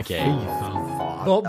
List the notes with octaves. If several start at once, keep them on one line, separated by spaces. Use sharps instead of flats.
F#1 E2 D3 F#3 G#5
G#5
E2 C#3 E3 A5
G#5
F#5